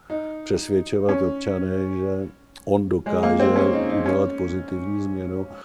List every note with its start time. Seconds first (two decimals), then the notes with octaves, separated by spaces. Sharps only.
0.10 D#4
1.09 C#4
3.06 G#3
3.23 A#3
3.40 C4
3.56 C#4
3.73 D#4
3.89 D#4
4.06 C#4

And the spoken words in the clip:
přesvědčovat občany, že on dokáže udělat pozitivní změnu,